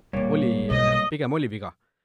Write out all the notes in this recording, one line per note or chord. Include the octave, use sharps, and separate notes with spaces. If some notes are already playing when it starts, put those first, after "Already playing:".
D#1 A#2 G3 A#3 C#5
B1 B2 D#5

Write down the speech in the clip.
oli, pigem oli viga,